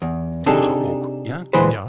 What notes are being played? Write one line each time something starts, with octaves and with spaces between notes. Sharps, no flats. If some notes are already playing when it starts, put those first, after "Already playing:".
E2
C3 D4 D#4 G#4 A4
D2 A#2 E3 G#3 B4 C5